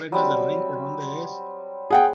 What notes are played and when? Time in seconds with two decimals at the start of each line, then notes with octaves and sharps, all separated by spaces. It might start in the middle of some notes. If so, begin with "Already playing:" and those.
0.12 F#3 G3 C4
1.90 G#4 F#5 G5